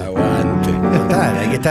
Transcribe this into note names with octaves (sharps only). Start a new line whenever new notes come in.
E2 C3 F3 A3 C#4
F#2 D3 F#3
F#3 A#3 D4 G4
D#3 G3 A#3
C3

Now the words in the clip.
Aguante. Total, hay que estar